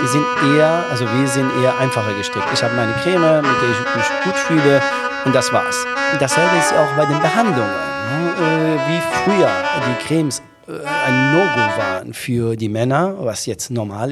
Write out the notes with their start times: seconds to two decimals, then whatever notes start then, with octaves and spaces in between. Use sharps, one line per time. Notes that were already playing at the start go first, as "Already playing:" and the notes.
Already playing: B3
0.36 E3 G#3 B3
1.05 C#4
1.23 C#4
1.40 B3
2.39 D4
2.46 E3 G#3 C#4
3.15 B3
3.43 E3 G#3 B3
3.86 C#4
3.97 D4
4.09 C#4
4.21 C#4
4.32 C#4
4.44 B3
4.56 E3 G#3 C#4
4.80 C#4
4.91 B3
5.03 B3
5.08 C#4
5.25 B3
5.85 B3
5.96 C#4
6.31 B3 D4
6.44 E4
6.55 F#4
6.66 G#4
7.00 G#4
7.12 E4
7.20 G#4
7.24 F#4
7.36 C#4
7.43 B3
7.52 C#4
8.35 C#4
8.40 B3 D4
8.58 E4
8.75 E4
9.11 B3 D4 F#4
9.28 E4
9.46 C#4
9.63 D4
9.80 G#3 C#4 E4
10.86 D4
11.56 D4
11.67 E4
11.79 C#4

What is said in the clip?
Die sind eher, also wir sind eher einfacher gestrickt. Ich habe meine Creme, mit der ich mich gut fühle und das war's. Dasselbe ist ja auch bei den Behandlungen. Ne? Äh, wie früher die Cremes äh, ein No-Go waren für die Männer, was jetzt normal